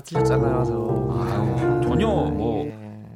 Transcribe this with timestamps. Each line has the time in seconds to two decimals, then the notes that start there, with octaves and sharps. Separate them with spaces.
0.15 C2 A4
0.39 A#2
0.64 A#2
0.88 C2 G4
1.13 A#2
1.38 C2
1.62 D3 F4
1.87 D#2
2.12 D3
2.36 D3